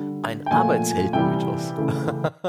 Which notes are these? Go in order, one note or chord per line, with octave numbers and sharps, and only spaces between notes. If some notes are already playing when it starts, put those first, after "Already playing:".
Already playing: D3 G3
G5
A#2 F3 A3 G#5
C3 E3 G3 G5
C#3 E3 A3